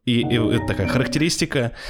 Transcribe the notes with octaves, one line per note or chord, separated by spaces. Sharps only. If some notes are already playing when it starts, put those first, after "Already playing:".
F#1 C2 C4 D#4 F#5
G3 D#4
B1 A#5 A#6
B2 C#4 D5 D7
G#6